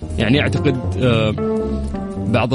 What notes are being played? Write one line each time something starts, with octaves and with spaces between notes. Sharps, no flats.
D#2
A2
G2
F3
F#2
D2
A3
C#2
G3
G2